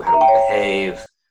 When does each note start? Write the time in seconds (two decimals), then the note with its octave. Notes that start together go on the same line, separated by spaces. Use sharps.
0.07 A#5
0.14 E5
0.21 G5
0.28 C#5